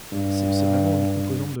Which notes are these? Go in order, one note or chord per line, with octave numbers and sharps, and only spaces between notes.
G2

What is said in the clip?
c'est c'est vraiment une composante de